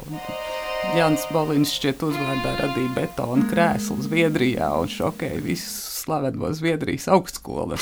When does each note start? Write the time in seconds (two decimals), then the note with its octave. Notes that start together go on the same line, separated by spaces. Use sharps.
0.13 C5 D5 D#5 F#5 A#5 C6
2.11 F4
3.35 G#3 A#3